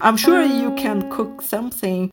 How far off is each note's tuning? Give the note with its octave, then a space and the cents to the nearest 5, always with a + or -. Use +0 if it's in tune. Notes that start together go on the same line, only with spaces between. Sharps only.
C#4 -20